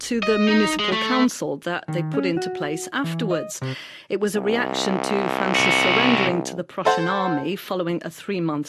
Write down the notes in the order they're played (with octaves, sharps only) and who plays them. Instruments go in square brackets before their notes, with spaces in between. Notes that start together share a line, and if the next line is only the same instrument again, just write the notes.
[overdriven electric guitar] D#5
D#4
G#3
A3
[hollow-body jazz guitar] D#3
C#4
F#4
E3
D#5
C3
[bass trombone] C2
[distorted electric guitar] C3 F#4
[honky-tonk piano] A4 C5 F#5